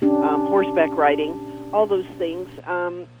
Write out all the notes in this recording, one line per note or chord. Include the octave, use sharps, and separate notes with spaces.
C#4 D4 G4